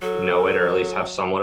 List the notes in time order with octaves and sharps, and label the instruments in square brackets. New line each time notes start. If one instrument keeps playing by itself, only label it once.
[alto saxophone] F#3 [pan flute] A4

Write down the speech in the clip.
know it or at least have somewhat